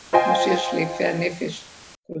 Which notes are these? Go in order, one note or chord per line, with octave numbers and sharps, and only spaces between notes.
F4 C5 D#5 G5 G#5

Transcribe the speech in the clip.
כמו שיש ליפי הנפש, כל